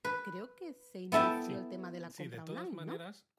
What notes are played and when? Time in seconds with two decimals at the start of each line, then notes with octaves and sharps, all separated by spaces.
0.04 B4
1.12 B3 E4 A4 E5 G5